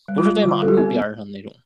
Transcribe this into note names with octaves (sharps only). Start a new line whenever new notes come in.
G3
F4
G3
D3 F4
G3 A4
G4
B3